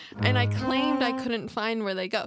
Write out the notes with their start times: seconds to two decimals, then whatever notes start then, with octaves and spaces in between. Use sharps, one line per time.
0.15 G#2
0.58 C4